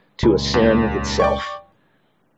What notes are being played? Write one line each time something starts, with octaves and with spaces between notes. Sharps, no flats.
C#2 A#2
D#2
D5 G5 C#6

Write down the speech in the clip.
to a sin itself.